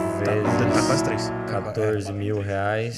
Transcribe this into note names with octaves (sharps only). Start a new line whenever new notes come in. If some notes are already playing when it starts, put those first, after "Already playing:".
Already playing: A1 G#2 F#3 E4
B1 A#2 F#3 D4
D4
E4
D#4
E4